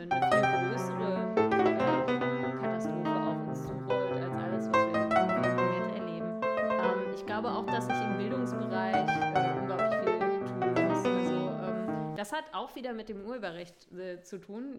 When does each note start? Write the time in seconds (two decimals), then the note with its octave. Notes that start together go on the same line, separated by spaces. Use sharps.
0.11 C3 G5
0.22 F#5
0.32 C3 D#5
0.43 G5
0.53 C3
0.75 F#3
0.95 F#3
1.16 A3
1.37 A2 A4
1.51 G4
1.59 A2 F#4
1.66 E4
1.80 C3 C4
1.87 D#4
1.93 C4
2.00 C3
2.08 B3
2.21 C3 B3
2.43 C3
2.63 A3
2.84 D#3
3.05 A3 D#4
3.26 D#3
3.48 C3
3.69 C3
3.89 C3 B4
4.11 C3
4.32 A2
4.52 A3
4.73 A2 C5
4.94 A2 D#5
5.11 E5
5.15 F#3 F#5
5.29 E5
5.36 B2
5.43 D#5
5.57 F#3 C5
5.79 A3
5.99 A3
6.20 A3
6.42 A3 C5
6.57 A3 D#5
6.70 C5
6.83 G3 B4
7.05 G3
7.26 A2
7.47 G3
7.67 B2 A5
7.90 B2 G5
8.09 G3
8.31 B2
8.52 A3
8.73 A3
8.93 D#3 F#5
9.08 G5
9.15 D#3
9.22 G5
9.36 C3 F#5
9.57 C3
9.79 A3 E5
9.92 D#5
9.99 A3
10.07 A4
10.20 G3 G4
10.41 B2
10.62 B2 F#4
10.76 E4
10.83 G3
10.90 D#4
11.04 F#3 B3
11.26 D#3
11.47 A3
11.67 A3
11.88 D#3